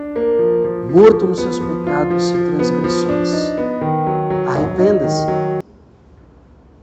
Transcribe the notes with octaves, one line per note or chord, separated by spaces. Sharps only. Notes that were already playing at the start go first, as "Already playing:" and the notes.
Already playing: D4
A#3
F3
F3
F3
F3
B3
F3
F4
F3
F3
B3
F3
D4
D#4
B3
D#3
F#3
F#3
F#3
D#4
D#3
F#3